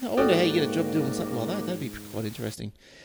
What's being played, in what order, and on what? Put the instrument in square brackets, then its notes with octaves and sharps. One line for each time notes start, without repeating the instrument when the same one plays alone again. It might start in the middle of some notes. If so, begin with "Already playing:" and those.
[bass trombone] G#2 [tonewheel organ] A#3 [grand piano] F#4 D5 G5 [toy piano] A4 B4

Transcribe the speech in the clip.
I wonder how you get a job doing something like that. That'd be quite interesting.